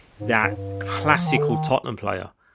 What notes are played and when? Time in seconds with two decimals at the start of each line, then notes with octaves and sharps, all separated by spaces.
0.19 G#2
0.42 G2
0.51 G#2
0.55 G2
1.14 F3
1.26 D#3
1.37 D3
1.49 D#3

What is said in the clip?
that classical Tottenham player,